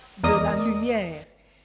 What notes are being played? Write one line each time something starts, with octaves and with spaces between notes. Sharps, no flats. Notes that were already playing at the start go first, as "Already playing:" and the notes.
E2 A#4 D5 D#5 D#6